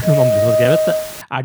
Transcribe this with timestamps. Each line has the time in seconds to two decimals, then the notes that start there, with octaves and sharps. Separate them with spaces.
0.02 D#5